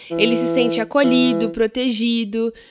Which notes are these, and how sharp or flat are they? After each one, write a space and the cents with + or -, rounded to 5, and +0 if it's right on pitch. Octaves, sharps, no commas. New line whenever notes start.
E3 +25
E3 +20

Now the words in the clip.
ele se sente acolhido, protegido